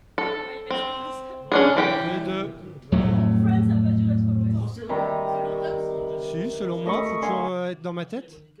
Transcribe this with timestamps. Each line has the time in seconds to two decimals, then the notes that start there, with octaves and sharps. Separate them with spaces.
0.18 A4
0.70 C4
1.52 C#4 D4 G#4
1.76 E3 G4 G5
2.92 F2 A2 F#3 A3
4.89 C3 D#3 G3 A#5
6.86 A3 D#5 B5 C#6
7.22 F5 F#5 G#5 C6